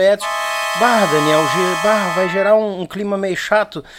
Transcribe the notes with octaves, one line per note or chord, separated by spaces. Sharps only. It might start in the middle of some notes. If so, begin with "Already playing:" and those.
D#5 E5 G#5 A5 C6 C#6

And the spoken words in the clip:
Edson. Bah, Daniel, bah, vai gerar um, um clima meio chato.